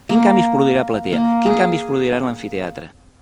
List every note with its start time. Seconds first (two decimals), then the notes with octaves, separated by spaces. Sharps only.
0.09 A#3
1.12 A#3
1.46 G#4